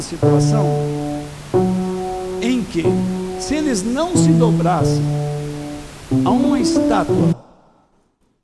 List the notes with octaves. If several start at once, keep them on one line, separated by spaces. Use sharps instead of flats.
D3
F#3
F#3
E3
D3
C3
B3
D4
E4
D4
F#3
E3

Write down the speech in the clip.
situação em que, se eles não se dobrassem a uma estátua